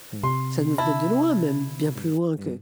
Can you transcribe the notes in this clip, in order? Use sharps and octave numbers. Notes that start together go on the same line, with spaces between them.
C3 C6
E4 A5